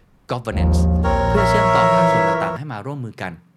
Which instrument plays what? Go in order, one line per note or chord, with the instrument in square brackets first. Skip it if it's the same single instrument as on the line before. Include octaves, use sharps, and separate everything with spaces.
[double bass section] G#1 D#2 F3
[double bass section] A#1 [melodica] C4 A#4 C#5
[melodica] A#4 C#5 E5
[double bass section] E3 F3